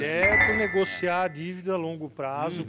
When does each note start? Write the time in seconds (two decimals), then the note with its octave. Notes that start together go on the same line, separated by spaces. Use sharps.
0.23 C7
0.32 B6
0.40 A6 C7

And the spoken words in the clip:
das é dívidas, tu é. negociar a dívida a longo prazo Uhum.